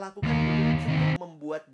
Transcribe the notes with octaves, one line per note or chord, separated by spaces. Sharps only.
D#2 A#3
D#3 C4